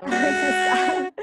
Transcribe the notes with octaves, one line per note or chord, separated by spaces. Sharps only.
F#4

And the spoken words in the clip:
c'est ça.